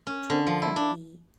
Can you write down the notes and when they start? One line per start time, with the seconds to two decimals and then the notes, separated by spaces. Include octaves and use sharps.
0.07 C#4
0.30 D3
0.47 F3
0.62 E4
0.76 D4